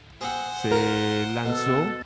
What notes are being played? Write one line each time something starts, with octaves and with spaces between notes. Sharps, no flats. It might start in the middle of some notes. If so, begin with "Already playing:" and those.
C4 G#4 C5 F#5
F4 A#4
B2 A4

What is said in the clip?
se lanzó